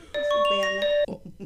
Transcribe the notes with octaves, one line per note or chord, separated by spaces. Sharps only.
D5
C#6
F7
A#6
D5